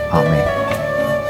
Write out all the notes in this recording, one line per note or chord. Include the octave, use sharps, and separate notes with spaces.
A2 A3 C#4 B4
E5
F#5
E5
A2 A3 C#4 C#5
C#3 A3 C#4